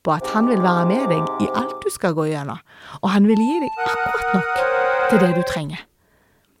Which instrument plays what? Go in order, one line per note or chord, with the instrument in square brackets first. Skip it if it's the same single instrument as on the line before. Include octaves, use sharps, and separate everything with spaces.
[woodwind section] G#2 C3 D6
[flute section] A5
[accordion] A#4 F#5 D#6
[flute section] C5 C#5 G5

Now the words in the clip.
på at han vil være med deg i alt du skal gå gjennom, og han vil gi deg akkurat nok til det du trenger.